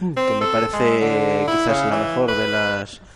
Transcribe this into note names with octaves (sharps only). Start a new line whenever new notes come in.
C4
A4
G#3
D3
E4
C#3
E3
B4